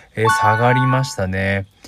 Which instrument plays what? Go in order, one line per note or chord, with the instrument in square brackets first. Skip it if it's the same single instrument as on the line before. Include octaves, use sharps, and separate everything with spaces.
[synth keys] A5 C#6 F#6